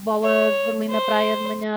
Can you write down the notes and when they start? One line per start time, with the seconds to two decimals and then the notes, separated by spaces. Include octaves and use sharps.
0.23 C#5
0.90 C5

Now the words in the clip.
bola de Berlim na praia de manhã,